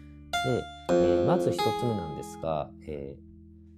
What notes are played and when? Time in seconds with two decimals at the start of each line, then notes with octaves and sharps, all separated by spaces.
0.33 F5
0.89 F2
1.59 G#4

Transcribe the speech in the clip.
で、えー、まず一つ目なんですが、えー、